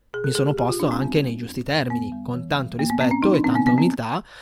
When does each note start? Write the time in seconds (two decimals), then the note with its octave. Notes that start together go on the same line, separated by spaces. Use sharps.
0.13 B2 G#4
0.24 A4
0.35 G#3 G#4
0.46 G4
0.58 A#2 G4
0.69 F4
0.80 G3 D4
0.91 C4
1.01 G3 B3
1.24 G3
1.45 F2
1.68 D3
1.90 F2 B3
2.12 G3
2.34 E3
2.57 G3
2.79 A2 A#3
2.90 B3
3.01 A2 C4
3.11 C#4
3.22 F3 D#4
3.34 D4
3.44 C#3 C4
3.51 A#3
3.55 B3
3.67 F3 B3
3.78 C4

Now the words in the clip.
mi sono posto anche nei giusti termini, con tanto rispetto e tanta umiltà